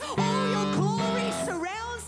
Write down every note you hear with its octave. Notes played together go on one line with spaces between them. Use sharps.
D3 G3
F2 E5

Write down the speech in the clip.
All your glory surrounds